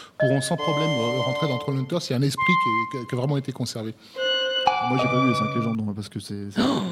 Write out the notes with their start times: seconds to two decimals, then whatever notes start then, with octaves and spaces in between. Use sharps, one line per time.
0.20 D#5
0.59 D3 C6
2.38 C6
4.15 C5 F#6
4.67 F#5 G#5 D6
4.99 C#3 B4 D#5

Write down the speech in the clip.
pourront sans problème re- rentrer dans Trollhunters. Il y a un esprit qui, est- qui a, qui a vraiment été conservé. Alors, Moi, j'ai pas vu les cinq légendes non, parce que c'est.